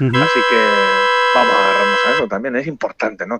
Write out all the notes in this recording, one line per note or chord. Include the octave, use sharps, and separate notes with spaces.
B4 B5 C6 E6 G6 G#6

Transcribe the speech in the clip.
Así que vamos a agarrarnos a eso también. Es importante, ¿no?